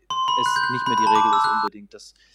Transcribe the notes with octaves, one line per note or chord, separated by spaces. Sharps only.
C6
B5
F#6
G6
F#6
B5
B5
A5
D6
E6
F#6